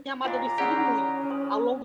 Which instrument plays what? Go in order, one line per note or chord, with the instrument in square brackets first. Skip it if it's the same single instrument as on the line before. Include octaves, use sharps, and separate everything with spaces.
[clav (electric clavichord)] D#2 A#2 D4 [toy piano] F4 [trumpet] A#5
[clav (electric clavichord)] D#3 E3 G4 [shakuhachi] C#4 [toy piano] G#4 D5 F#5
[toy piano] C5 C6 D#6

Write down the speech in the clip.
tem amadurecido muito ao longo